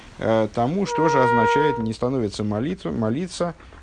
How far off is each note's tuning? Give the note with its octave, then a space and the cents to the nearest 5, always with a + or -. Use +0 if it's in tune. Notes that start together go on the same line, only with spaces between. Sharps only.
A#4 +20